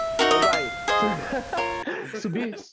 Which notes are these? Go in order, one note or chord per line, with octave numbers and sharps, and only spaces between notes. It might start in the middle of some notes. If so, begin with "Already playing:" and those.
Already playing: E5
D#4 F#4 A#4
D#5
E5
F5
G#4 C5 D#5
F4 A#4 C#5